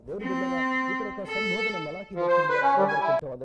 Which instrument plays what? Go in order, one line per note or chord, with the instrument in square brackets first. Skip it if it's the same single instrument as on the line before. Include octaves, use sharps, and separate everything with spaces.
[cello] C4
A4
[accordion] F3
C5
B4
C#4
G3
G#5
E4